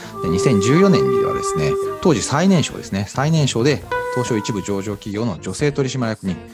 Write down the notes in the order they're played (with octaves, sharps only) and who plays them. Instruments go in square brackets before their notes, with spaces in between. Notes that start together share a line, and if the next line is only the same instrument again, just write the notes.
[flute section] G4 D6
[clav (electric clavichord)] B4